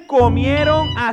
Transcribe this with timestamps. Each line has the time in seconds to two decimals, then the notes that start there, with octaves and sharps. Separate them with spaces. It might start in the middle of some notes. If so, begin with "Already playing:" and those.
0.20 D#1 C2 F#2 D3 C#4
0.57 B2 B5